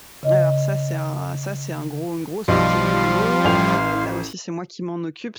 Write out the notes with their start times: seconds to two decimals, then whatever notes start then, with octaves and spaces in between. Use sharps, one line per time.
0.23 C#3 D#5
2.48 B1 F3 G3 F5 C6
3.44 A1 G5 F7